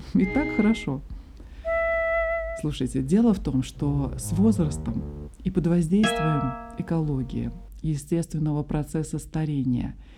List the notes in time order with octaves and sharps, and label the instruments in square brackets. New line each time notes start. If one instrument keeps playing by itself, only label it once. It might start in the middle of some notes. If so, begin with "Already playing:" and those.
[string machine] B2 D#4 [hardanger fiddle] G#4 [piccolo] C7
[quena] E5
[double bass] C2
G#2
D#2
D2
[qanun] A#3 E5 G#5